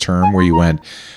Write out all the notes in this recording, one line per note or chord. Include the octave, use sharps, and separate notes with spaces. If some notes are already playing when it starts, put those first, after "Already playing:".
G#5
C6
A#5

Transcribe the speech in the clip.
term where you went,